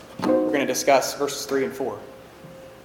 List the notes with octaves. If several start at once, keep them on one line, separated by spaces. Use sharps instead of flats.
B3 D#4 F#4 C5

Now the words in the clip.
we're going to discuss verses 3 and 4.